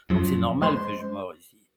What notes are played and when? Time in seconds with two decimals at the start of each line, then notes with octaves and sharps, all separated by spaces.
0.10 F#2 F3
0.62 G#3 C5 C6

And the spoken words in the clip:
Donc c'est normal que je meure ici.